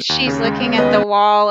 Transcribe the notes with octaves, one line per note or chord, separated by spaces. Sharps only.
D#2
C#3
G#3
B3
D#2 B4 D#5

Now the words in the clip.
she's looking at the wall